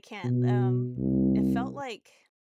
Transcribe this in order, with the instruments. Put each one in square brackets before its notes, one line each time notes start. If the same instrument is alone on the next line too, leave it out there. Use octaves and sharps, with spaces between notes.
[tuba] B2
C2